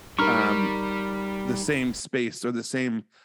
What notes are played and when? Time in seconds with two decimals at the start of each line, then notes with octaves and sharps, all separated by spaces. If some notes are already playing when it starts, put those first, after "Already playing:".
0.19 G3 D#4 A#4 A#5 B5 C#6 F6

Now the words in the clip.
um, the same space or the same